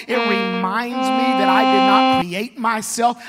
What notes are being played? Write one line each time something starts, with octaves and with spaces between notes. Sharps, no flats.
A#3
C4